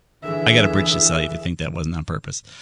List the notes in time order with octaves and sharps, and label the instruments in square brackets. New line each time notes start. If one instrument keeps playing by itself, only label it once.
[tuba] D3 [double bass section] E3 [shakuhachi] G#4 [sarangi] E5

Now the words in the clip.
I got a bridge to sell you if you think that wasn't on purpose.